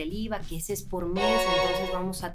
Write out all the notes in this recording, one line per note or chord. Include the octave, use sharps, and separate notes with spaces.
F#4 B4 C#5 A#5 C#6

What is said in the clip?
el IVA, que ese es por mes, entonces vamos a